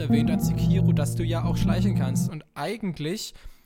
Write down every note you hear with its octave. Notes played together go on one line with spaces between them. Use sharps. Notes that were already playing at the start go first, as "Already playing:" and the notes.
Already playing: A#2
A#3
A#1
G3
A#2 E3
A#2
A#2
A#1
A#2 F3
G3
A#2
G3
C3 F3